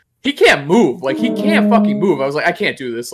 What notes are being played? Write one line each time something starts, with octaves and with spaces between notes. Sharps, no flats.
D#4
A3
G3
G#3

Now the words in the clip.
He can't move. Like he can't fucking move. I was like, I can't do this.